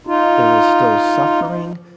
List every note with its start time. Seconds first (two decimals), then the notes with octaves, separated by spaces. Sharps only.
0.07 D#4 F4